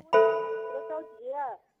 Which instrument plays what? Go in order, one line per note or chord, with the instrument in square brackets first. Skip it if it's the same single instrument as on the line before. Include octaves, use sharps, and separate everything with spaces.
[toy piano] A4 C5 E5 B5